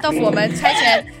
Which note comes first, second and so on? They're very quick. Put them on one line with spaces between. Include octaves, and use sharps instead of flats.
D3 D#3 F3 B3